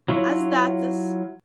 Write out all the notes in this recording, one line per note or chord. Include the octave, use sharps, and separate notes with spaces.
F#3 E4 F4 C#5